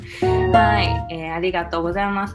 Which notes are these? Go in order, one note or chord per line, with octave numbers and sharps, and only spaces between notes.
D#2 A2 F#4 A#5
F5